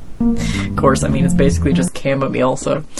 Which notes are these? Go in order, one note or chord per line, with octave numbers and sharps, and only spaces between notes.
A#3
A1
G2
D2
D2
F3
E1
E2
F3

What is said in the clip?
Of course, I mean, it's basically just chamomile, so